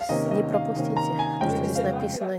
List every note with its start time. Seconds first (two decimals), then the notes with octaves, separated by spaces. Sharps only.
0.01 F5
0.09 C3 D#3 A#3 C#4 D#5
0.31 D#5
0.53 F5
0.75 C3 D#3 A#3 C#4
0.97 A#5
1.19 G#5
1.41 F2 C#3 G#3 C#4 G5
1.75 F5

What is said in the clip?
не пропустите то, что здесь написано.